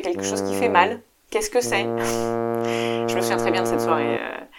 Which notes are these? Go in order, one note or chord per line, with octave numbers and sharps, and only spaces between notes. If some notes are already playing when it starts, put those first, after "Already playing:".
G2
A#2